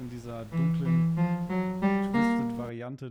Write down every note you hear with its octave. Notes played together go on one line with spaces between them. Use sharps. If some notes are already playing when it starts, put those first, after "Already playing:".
E3
E3
F3
F#3
G3
A#3